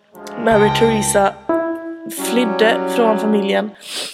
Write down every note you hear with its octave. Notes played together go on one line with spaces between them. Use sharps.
D2 F3 G#3
C#2 G5 A5 A#6
E4
F#3 G3 C#4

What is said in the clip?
Mary Theresa flydde från familjen